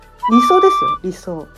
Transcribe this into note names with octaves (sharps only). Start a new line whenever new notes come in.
B5
D6